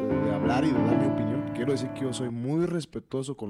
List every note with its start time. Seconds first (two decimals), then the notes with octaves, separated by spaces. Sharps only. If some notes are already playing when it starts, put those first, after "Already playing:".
Already playing: C4
0.10 F2 D3
0.43 F2 D3
0.76 A2 E3 D4
0.91 E4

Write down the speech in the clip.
de hablar y de dar mi opinión, quiero decir que yo soy muy respetuoso con